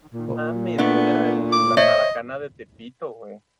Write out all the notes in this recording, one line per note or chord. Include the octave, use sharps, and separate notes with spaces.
A#2
A3 B3 D4
D6
C5 C#5 D#5 E5